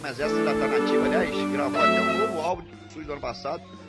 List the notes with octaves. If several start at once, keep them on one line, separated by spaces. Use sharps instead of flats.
E3 A3 D4 A4
G3 B3 D4
G3 D4
F#3 A3 C4 E5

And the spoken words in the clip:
Mas essa ainda tá nativa, aliás, gravou até um novo álbum do ano passado.